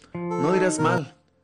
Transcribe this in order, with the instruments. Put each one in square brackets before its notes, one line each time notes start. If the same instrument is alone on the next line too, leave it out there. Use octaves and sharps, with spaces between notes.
[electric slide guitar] F3
[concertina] A4
[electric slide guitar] D#4
[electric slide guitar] B2 [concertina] A#4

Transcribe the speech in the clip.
No dirás mal,